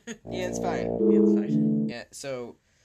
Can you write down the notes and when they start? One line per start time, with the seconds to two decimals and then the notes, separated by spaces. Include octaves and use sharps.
0.25 A#1
0.99 G#3 E4 F4 A4
1.47 D3 E3 A3